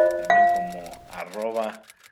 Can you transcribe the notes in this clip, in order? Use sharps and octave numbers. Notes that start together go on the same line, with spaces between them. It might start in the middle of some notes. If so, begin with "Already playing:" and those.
Already playing: F4 C5 D#5
F5